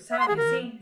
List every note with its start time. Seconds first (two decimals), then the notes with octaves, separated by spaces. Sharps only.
0.11 E5
0.19 C6
0.28 G#4
0.37 A#4